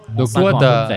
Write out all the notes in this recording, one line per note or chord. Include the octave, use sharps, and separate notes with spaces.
A2
C#3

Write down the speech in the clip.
Donc toi,